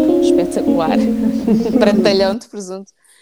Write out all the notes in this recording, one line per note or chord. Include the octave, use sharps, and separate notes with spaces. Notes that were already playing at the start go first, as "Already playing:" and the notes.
Already playing: C4 D#4
C#4 F4
A#3 C#4
A3 C4
A#3
A3
A#3
A3 C4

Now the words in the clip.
espetacular, um prantalhão de presunto,